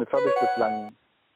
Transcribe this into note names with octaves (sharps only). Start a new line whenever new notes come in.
B4
C#5
F#5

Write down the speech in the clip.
jetzt habe ich bislang